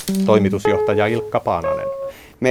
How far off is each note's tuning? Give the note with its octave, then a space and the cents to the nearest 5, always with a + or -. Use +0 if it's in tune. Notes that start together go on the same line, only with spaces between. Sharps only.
G3 -30
G#4 +45
C#5 -25